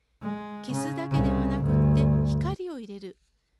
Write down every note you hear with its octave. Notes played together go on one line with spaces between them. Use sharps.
G#3
C#3
C2 C#3
D2 G2